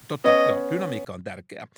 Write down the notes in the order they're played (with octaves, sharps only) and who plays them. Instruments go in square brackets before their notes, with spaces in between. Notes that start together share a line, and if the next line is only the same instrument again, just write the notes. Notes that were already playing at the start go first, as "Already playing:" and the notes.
[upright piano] B3 C#4 [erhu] D#5